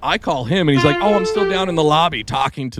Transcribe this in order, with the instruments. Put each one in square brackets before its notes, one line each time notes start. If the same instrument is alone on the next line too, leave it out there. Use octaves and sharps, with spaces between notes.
[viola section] F4
A4
G4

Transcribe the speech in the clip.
I call him, and he's like, oh, I'm still down in the lobby talking to